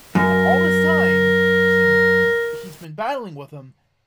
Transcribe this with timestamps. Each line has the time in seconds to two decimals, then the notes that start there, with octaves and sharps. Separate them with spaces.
0.15 F#2 A#4